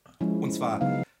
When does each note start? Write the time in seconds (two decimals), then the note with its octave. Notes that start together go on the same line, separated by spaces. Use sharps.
0.21 F3 G#3 C#4 E4
0.81 C#3 F#3 B3 D#4 F5